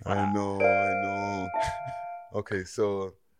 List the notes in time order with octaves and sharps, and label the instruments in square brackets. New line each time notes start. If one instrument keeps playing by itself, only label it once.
[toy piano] G#5
[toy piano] A#4 C5 D5 [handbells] F5 D7
[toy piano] E5 A5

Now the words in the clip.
I know, I know. Okay, so